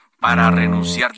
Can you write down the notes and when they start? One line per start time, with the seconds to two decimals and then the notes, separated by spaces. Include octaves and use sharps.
0.25 F2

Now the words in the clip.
para renunciar.